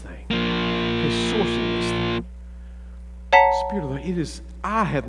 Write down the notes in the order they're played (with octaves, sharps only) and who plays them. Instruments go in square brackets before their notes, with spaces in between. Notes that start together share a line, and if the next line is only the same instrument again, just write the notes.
[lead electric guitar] F3 A#3
[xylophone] C#5 F#5 A5 A#5 B6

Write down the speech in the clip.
thing. He's sourcing this thing. Spirit of the it is I have